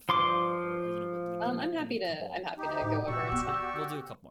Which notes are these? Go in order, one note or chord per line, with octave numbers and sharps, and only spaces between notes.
F3 C6 D6
D2 D#4 G4
A2
A#2 F#4 G4 D5 C#6 E6
B3 D4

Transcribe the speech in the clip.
for, or you know what. Um, I'm happy to. I'm happy to go over. It's fine. We'll, we'll do a couple